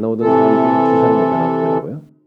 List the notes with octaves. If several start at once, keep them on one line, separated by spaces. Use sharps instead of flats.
C3 E3 A4